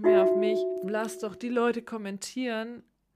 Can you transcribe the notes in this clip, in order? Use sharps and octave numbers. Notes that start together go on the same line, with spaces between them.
D#4 F4 F#4 E5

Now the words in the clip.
mehr auf mich. Lass doch die Leute kommentieren.